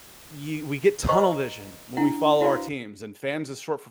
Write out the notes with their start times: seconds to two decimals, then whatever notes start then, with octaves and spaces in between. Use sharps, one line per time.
1.09 B4 C5 D#5 A#5 C#6
1.97 D4 E4 F#5
2.41 E4 F#4 B4 C5 D5 F5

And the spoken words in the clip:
you, we get tunnel vision when we follow our teams, and fans is short for